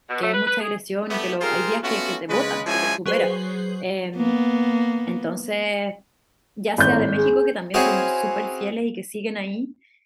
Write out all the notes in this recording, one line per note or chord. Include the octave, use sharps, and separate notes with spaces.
B2
A3
B4
B4
G#4
G3 A3 B3
F4 G4 G#4 A#4 C5 F5
A3 B3 C#4 F4 F#4
C#3 G#3 B4
F3 G#3 C#4 E4 F#4 G#5
F#3 G#4 B4 C5 C7 F#7
A#3 B3
G#1 A2 G6
G#4
C4 C#4 E4 F#4 G#4 C5